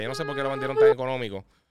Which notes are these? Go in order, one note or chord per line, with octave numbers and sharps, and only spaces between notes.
G#4
A4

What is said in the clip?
Yo no sé por qué lo vendieron tan económico.